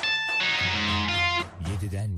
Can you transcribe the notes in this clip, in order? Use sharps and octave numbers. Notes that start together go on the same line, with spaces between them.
A5
F#3 D#4
G#2
F4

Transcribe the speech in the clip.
7'den